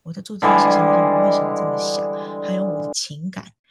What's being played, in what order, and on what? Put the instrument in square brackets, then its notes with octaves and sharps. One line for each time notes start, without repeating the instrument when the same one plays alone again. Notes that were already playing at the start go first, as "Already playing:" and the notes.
[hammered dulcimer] D3 E3 G3 G#3